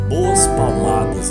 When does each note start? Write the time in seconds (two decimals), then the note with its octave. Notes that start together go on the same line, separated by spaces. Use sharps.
0.24 G4
0.38 E4
0.57 A#2
0.85 B3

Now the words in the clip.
boas palmadas